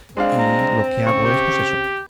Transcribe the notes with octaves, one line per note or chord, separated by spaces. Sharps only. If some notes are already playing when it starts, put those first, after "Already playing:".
G#3 C4 D4 F5
A#5
C#3 C#6
G4